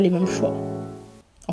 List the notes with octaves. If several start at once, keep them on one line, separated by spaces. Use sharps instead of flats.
B4
A2 E3 G#3 C#4 F#4 A4